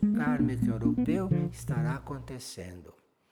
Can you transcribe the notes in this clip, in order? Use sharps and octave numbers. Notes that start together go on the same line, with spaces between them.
G#3
A#3
B3
B1 A#2 A#3 D4
G#3 B3
A#3 D4
B3
A#3 D4
D3 F3
D3
D#3